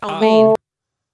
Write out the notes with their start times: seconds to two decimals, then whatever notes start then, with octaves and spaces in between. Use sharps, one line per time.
0.21 A3